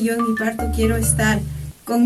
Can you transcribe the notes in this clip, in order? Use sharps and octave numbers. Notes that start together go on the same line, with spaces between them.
D6
A6
D2
B2
D3